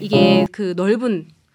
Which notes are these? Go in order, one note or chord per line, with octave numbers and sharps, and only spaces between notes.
C#3 F3 G#3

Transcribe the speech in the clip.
이게 그 넓은